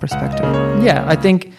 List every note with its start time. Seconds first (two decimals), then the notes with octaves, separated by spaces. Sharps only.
0.11 C#2 F#5
0.33 D#5
0.43 C#3 A#3
0.54 C#5